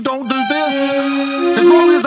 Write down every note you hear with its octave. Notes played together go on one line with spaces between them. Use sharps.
G5
C#4
D#6
F4